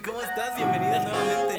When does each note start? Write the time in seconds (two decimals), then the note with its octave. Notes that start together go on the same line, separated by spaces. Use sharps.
0.18 F#5 G#5 A#5
0.58 A2 C3 D#3 D4 F#4
1.13 C4 F4 G#4 C#5 G#5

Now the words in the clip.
¿Cómo estás? Bienvenida nuevamente.